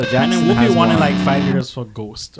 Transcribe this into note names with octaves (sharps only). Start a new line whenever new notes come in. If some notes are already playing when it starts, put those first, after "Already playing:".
C5 C#5
A#3
F#3 D4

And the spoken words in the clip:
and Jackson then Whoopi has won won in like five years for Ghost.